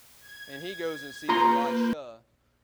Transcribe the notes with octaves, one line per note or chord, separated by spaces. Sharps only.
G#6
A#3 F4 B4 A#5 C6 G6